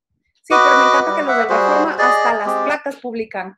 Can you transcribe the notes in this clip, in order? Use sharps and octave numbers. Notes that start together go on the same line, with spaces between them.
F#4 B4 D#5 D6
G3
E5 F#5
G3 F#4 G#4 C5
G#4 D5 D#5
G#3 C4 G4